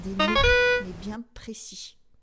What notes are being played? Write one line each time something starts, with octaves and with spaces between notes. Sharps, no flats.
D#4
F4
C#5
B4